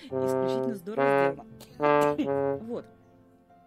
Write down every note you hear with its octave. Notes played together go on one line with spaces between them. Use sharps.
C3
C#3
D3
C#3